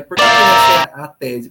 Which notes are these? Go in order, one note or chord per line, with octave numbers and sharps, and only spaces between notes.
C4 F4 A#4 D5 E5 A#5